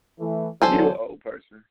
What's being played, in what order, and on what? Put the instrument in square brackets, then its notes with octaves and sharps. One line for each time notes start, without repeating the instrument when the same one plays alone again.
[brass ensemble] E3 A3
[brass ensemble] E2 D3 F#3 [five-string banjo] A4 C5 G#5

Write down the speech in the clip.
You an old person.